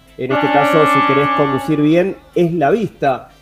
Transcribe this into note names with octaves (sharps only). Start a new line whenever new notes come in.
C#4 D4